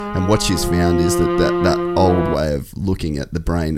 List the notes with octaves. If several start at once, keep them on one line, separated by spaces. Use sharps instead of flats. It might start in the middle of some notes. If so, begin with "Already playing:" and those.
Already playing: G#3
F3
E3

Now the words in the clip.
And what she's found is that that, that old way of looking at the brain,